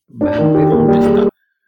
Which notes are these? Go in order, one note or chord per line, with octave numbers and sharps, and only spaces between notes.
D4
D#3
G4
A#3
G3
G#4